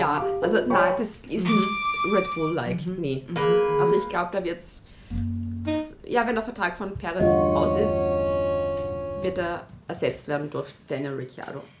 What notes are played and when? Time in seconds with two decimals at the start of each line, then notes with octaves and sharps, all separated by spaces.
0.17 G4 F5 D6
0.42 F4 A4 B4
0.70 C#5 G5 G#5 B5 C#6
1.45 D6
3.36 A#3 G#4 B4
5.10 F#2 A#3
5.67 D#4
7.20 E2 G2 D3 A3 C#4 F4 F#4 D#5